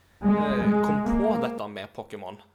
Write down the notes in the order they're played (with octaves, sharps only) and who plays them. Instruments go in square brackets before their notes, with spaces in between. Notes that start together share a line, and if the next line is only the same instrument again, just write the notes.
[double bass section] G#3
G#3
A#3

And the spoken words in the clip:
uh, kom på dette med Pokémon.